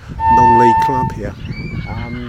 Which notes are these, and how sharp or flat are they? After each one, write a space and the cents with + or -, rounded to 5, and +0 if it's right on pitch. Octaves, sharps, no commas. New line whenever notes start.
A5 +30